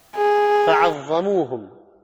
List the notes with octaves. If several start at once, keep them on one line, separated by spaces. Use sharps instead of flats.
G#4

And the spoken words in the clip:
فعظموهم